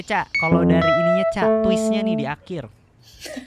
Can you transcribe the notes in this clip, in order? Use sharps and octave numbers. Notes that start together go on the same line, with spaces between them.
C#7
F2
E5
A3